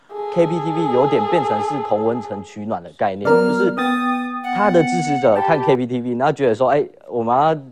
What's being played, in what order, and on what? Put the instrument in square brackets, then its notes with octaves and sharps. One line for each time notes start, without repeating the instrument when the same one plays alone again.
[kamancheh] G#4 A4
[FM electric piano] B3 A#4 D5 [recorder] F6
[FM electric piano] B3 G5 A6 [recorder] D#6
[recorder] F#5
[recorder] G4 [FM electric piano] G5 A5 B5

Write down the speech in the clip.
K P T V 有点变成是同温层取暖的概念，就是 他的支持者看 K P T V，然后觉得说，哎，我们要